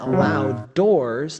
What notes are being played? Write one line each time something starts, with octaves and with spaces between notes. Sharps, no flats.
C3
F#3
G#2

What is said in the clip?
allow doors